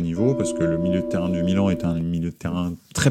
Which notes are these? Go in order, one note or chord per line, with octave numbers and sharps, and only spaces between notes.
B3 E4 F4 D5